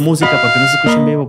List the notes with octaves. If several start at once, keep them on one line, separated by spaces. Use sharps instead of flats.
F#4 D#5 F5 B5
A#3 D#5 A#5 B5